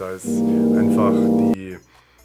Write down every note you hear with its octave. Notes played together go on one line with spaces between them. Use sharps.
G#2 E3 G3 A#3